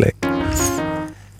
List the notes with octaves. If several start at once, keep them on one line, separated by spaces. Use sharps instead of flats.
F2 D#3 C#4 F4
D#4
C#4 F4
F2 D#3 D#4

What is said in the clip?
leikki.